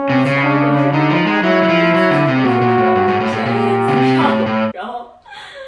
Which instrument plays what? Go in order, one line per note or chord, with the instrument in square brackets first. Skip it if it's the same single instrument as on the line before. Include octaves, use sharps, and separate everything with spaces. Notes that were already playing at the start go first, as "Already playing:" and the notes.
Already playing: [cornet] C#4
[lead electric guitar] C3
C#3
[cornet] D4
[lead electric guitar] D3 [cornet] D#4
[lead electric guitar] F3
G#3
[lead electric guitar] F#3 [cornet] E4
[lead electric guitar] F#3
F3
F#3
D3
C3
[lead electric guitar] A#2 [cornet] F#4
[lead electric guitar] A#2
A2
G2
G#2
A2
A2
[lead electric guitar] A#2 [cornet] G4
[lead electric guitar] C#3
C3
A2
A2